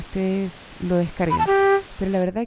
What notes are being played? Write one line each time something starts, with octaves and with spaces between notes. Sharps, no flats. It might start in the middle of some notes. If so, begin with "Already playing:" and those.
B5
A5
G4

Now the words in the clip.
ustedes lo descarguen. Pero la verdad